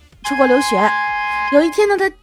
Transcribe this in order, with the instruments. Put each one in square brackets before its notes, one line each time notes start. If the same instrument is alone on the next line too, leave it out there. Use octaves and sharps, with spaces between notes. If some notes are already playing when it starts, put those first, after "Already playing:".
[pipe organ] G#5 C6 G#6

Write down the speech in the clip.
出国留学。有一天呢，他。